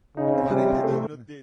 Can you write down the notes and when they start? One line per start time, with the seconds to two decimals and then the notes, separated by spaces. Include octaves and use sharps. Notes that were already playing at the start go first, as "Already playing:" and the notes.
0.17 C#3 D#4
0.34 C4
0.51 C3 G3
0.67 C4
0.83 A3